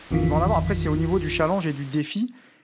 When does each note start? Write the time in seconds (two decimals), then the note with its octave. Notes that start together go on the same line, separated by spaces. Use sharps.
0.11 A1 F2 D#3 E3 F4 B6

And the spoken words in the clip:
Il va en avoir. Après, c'est au niveau du challenge et du défi.